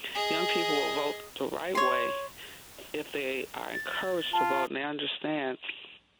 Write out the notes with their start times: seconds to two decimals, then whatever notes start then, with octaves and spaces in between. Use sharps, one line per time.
0.15 G#4 D#5
1.75 C#5 C6
3.74 A6
4.33 F4 A5